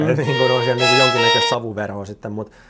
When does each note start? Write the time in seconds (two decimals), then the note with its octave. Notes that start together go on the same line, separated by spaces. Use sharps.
0.25 A#4
0.80 E5 G#5
1.16 A#4